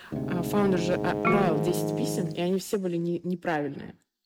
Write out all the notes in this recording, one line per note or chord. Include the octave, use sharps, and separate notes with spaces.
D2 G#2 C3
D#3 F3 A3 F#4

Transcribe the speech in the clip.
а, фаундер же отправил 10 писем, и они все были не, неправильные.